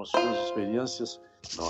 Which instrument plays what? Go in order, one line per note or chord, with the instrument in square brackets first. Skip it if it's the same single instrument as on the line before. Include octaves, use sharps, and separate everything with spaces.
[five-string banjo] F4 C5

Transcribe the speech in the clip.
as suas experiências